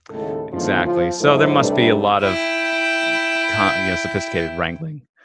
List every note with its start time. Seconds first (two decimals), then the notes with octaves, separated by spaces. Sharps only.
0.10 D#2 A2 C#3 G#3 A4
0.52 A2 D3 D#3 F3 G#3 B3
0.83 F3
1.20 G#2 F#3 A3 E4 A4 C5
1.58 C3 G3 A3 D4 A4 B4
2.22 E4 G5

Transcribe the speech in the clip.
exactly. So there must be a lot of, con- you know, sophisticated wrangling